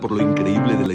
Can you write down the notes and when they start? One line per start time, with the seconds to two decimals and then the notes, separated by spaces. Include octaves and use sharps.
0.19 D3 D4
0.55 C3 C4